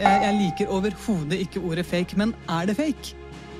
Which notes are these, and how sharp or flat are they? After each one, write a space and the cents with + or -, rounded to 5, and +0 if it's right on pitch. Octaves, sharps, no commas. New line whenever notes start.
G5 +0